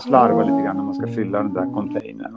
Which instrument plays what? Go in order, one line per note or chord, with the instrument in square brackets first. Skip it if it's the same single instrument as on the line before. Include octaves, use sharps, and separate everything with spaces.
[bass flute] B3
[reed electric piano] G3 [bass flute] A#3
[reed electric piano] E3
[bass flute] C#4
C#4
[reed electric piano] A#2
[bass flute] D4
C#4
D4
[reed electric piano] B2 [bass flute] C#4
[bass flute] D4
D4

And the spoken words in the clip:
slarvar lite grann när man ska fylla den där containern